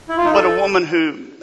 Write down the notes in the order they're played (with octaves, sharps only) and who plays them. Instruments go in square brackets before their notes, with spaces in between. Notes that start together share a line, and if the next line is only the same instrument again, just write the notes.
[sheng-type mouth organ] E4
F4
D#4
A4